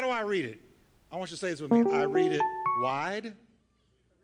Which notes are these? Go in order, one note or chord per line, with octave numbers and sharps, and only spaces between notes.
A#3
G4
F#4
A5
C#6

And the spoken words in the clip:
do I read it? I want you to say this with me. I read it wide